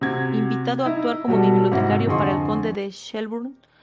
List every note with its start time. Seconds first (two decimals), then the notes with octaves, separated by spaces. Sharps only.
0.01 C3 F#4 G#6
0.85 D#4 E4
1.28 B2 F#3 G3 F#4 A4
1.72 G#2 C3 F#3 E4 F#4
2.07 F2 D3 G#4 D#5 C6 C#6